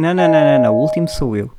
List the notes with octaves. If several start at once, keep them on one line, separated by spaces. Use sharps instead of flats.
D#5 G#5